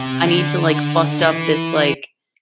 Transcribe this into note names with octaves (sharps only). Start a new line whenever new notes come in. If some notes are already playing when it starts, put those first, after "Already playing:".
Already playing: C3
D3
E3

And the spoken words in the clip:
I need to like bust up this, like,